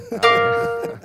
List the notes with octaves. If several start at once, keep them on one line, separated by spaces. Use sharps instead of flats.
A#4 F5 D6